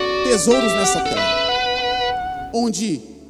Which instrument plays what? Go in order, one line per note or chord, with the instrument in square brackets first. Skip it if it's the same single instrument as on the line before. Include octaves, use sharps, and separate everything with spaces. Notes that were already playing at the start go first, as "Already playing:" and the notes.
Already playing: [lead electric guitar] F#4 [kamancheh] D5
[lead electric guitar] G4 [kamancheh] E5
[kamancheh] F#5
[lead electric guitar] A4
[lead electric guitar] B4 [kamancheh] E5
[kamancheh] F#5
F#5